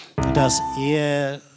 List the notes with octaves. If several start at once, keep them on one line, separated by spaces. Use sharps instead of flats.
C2
A5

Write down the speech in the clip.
dass er